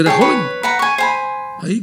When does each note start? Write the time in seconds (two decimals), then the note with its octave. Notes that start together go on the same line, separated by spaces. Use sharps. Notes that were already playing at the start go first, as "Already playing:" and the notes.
0.06 G#4 C#5 G5 A5
0.21 B4 C#5
0.63 B4 F#5 A#5
0.79 G#5 C#6
0.98 C5 G#5 B5